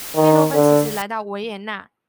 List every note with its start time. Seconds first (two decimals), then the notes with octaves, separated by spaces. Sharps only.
0.16 D#3
0.54 D3